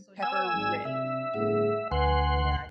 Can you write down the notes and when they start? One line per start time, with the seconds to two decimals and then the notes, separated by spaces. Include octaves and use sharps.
0.23 G#5 E6
0.53 G#1
0.85 C3 E5
1.34 G1 A2 G#4
1.91 D2 B4 F#5 G#5 C6